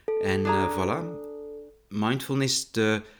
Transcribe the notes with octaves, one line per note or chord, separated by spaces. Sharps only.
A4
D4 G#4 A#5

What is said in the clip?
en uh, voilà, mindfulness te